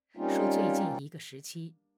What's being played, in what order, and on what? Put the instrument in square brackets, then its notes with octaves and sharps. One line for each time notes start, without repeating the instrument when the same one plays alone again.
[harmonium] G3 A#3 C4 C#4 D#4 F4